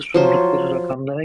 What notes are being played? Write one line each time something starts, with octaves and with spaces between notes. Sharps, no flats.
F3 F#3 C5